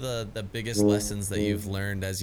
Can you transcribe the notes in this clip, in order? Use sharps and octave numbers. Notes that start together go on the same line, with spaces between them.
G#2
G#2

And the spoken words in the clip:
the the biggest lessons that you've learned as